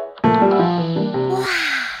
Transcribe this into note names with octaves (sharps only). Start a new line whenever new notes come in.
A#2 F3 A3 A#3
G3
F3
E3
G3 A#3 D4
C3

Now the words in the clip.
哇，